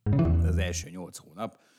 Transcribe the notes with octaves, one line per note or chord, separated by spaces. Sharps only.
G#2
C#3
E3
E2